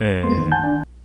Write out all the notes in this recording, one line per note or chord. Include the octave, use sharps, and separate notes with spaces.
G#3 A#3 B3 C6
D#3
F#5 G#5 A5 G6
D4